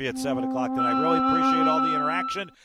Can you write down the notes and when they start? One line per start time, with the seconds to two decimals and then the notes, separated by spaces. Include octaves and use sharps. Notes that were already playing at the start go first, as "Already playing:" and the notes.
0.08 C4
0.78 E6